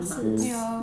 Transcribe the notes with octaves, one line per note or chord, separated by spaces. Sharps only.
A2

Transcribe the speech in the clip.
precis. Ja.